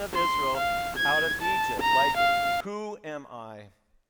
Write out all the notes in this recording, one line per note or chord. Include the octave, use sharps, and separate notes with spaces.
C6
F5
G#6
A5
A#5
F5